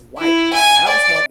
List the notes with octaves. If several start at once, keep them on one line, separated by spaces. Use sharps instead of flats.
E4
G#5
D5